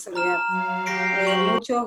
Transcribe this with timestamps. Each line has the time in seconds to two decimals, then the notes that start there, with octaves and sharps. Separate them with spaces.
0.15 A#5 F6 E7
0.47 F#3 F5
0.86 G4 A#6 C7 D7
1.27 F#4 C5 C#6 F#7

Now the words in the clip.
soledad. Eh, muchos